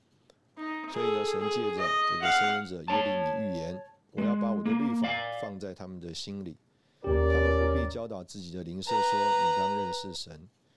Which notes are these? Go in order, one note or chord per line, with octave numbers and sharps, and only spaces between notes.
D#4
G#4 A4
G#4
D#5
F5 F#5
C#5 A5
G#3
A#3
D5 F5
D#2 C#4 G4 A#4 D5
B4 A#5